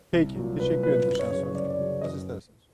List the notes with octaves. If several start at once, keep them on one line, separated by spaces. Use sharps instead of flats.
C2
A#2 F#3
C2 B4
A#2 F#3 B4
F#2 B4
C#5
C#3 F#3 C#5
C#5
F#2 D5
C#5
D5
C#3 F#3
F#2 D#5